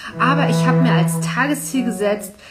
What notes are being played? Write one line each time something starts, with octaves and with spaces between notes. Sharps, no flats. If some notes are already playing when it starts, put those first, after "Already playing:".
E3
F#3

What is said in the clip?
aber ich habe mir als Tagesziel gesetzt,